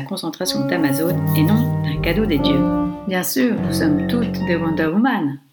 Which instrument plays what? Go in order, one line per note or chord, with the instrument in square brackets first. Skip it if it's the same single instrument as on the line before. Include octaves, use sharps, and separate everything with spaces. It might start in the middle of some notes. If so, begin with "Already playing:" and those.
[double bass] C#4
G2 D#3
G1 G3
F3 D4
[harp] F#1
A#6
A#5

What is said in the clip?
concentration d'Amazon et non d'un cadeau des dieux. Bien sûr, nous sommes toutes des Wonder Woman,